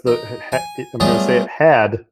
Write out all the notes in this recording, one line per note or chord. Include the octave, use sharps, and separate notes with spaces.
D#4
G#5
F#3 G3 A3 B3 F4 G#4